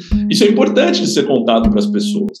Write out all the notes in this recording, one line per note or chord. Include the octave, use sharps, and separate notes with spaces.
G#3
G#3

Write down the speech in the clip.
isso é importante de ser contado para as pessoas.